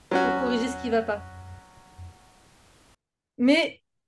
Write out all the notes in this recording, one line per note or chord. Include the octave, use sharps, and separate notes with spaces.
F#3 C#4 F#4